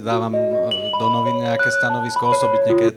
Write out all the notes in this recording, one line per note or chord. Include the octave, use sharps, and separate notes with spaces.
F#4
D#5
D#5
F#7
B5
C#5
F#6
A5
B5
C#5
F4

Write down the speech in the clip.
dávam e, do novín nejaké stanovisko, osobitne keď je